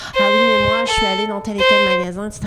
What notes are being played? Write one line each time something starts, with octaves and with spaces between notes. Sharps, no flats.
C5
A4
C5